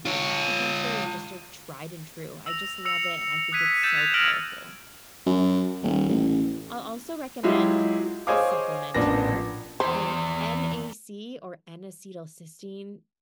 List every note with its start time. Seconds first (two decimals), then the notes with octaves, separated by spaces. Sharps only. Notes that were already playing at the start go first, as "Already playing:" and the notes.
0.05 F4 C#5
2.46 E6 A#6 F7
2.85 E6 C#7 F7
3.52 D#6 F#6 G#6 B6 D#7
3.83 E6 G6 A6 B6 E7
3.95 G#6 A6 F7
4.14 F6 G6 A#6 D7 F7 F#7
5.26 F#2
5.83 D#1
6.09 A1
7.43 F#3 G#3 E4 F4 G4
8.27 G#4 C5 C#5 D#5 F5 D6
8.94 A1 A#2 F3 B3 D4 A#6
9.80 E2 C5